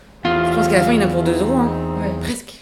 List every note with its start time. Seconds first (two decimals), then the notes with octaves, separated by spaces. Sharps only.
0.25 E2 A2 C3 F4 F5
1.24 C4 D#4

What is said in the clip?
je pense qu'à la fin, il y en a pour 2 euros. Hein. Ouais. Presque.